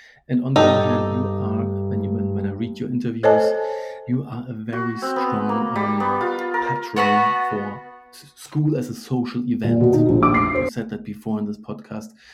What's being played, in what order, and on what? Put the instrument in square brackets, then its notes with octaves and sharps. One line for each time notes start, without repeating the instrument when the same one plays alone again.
[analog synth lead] G2 [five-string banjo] D#4 G4 A4
[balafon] A4 C5 C#5 D#5 G#5 A5
[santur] F#4
C4
B3
A#3
G3
B3
F4
A#4
[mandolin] B3 F#4 A5 B5
[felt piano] A#2
B2
D#4
A#1
D6
C7
C5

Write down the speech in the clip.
And on the other hand, you are when you when, when I read your interviews, you are a very strong um, patron for school as a social event you you said that before in this podcast